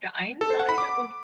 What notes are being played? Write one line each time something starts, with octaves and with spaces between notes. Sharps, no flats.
A4
C5
F#5
B5
D6